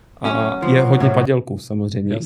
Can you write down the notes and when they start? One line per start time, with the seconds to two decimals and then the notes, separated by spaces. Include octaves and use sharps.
0.25 F#3 C#4
0.62 F3
1.00 A2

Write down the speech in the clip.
A je hodně padělků samozřejmě Jasně.